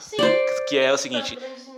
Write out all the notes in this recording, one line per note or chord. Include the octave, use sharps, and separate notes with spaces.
C5 D5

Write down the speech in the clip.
Sim. Que é o seguinte: